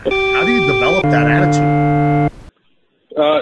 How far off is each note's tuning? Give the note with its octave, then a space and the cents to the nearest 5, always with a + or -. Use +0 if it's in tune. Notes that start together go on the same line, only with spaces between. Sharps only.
G4 -30 D6 +0
D3 +15 F5 +5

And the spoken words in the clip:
how do you develop that attitude? Uh,